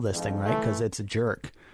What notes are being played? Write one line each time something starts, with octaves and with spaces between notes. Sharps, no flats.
F2 G#2 F3
E3 A3